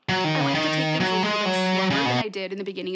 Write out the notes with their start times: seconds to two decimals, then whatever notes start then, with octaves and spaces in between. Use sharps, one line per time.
0.09 F#3
0.24 D#3
0.40 C#3
0.54 D#3
1.00 F#3
1.23 G#3
1.45 F#3
1.90 C#3
2.05 B2